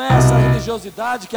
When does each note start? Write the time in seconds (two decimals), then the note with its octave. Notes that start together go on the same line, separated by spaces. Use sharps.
0.10 C2 B2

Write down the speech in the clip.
é essa religiosidade que